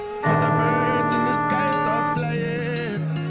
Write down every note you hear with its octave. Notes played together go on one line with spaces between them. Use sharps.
D#1 G#1 D4 A#6